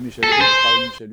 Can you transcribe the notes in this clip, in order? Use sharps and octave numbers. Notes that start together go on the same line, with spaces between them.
A4
G#4
C5